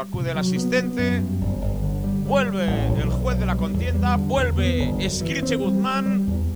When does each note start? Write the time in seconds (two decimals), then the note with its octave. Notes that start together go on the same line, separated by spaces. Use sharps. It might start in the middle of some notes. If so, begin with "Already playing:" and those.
Already playing: G3
0.13 C3
0.35 F#3
0.56 B3
0.77 B3
0.98 F#2
1.19 G2
1.41 G1
1.61 G1
1.83 D3
2.04 G3
2.26 G3
2.46 G3
2.67 A1
2.89 B1
3.10 B1
3.31 B1
3.52 G3
3.74 E2
3.94 G3
4.16 D3
4.37 E2
4.58 B3
4.79 G1
5.00 F#2
5.21 E3
5.43 C4
5.64 G3
5.85 G3
6.06 G3
6.27 E2